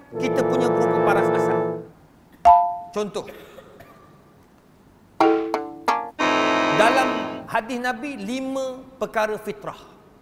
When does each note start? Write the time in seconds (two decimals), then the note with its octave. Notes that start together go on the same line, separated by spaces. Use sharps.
0.13 A#2 E3 F3 A4
2.45 F5 A5 B5
5.20 G#3 E4 F#4 A4 G5
5.54 D3
5.88 A#3 C#4 D4
6.20 F2 A2 E3 D#4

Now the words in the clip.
kita punya rupa paras asal. Contoh, dalam hadis Nabi lima perkara fitrah.